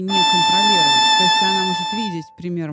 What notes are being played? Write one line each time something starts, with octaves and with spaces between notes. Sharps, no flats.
A5 A6